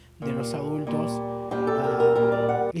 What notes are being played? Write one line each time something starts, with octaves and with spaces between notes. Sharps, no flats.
A#2 G3
A#2 G3
A#2 G3 G4
A4
A#4
A#4
A#2 G3 A#4
D5
F#5